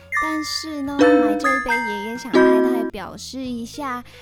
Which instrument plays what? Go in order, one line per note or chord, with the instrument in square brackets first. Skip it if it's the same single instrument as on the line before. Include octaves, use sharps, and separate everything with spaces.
[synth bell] D6 A6 A#6 C7
D4 D#4 B4 F5 E6 A6
D#6 G#6 A6 C7
A#5 G6 C7
C4 E4 F#4 D#5 B5 G6